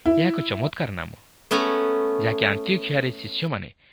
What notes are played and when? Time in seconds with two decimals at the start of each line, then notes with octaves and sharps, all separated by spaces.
0.06 E4
1.51 A3 B3 C#4 G#5 A#5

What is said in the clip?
ଏହା ଏକ ଚମତ୍କାର ନାମ ଯାହାକି ଆନ୍ତ୍ୟକ୍ଷିଆରେ ଶିଷ୍ୟମାନେ